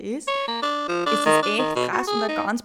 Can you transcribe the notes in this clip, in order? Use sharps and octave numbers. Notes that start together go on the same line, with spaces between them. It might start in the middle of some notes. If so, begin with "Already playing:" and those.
C#5
A#3
D4
F3
D4
D#3
D4
D#3
B2
F#4
G#4
D#4